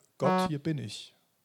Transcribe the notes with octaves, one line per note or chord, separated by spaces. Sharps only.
F#3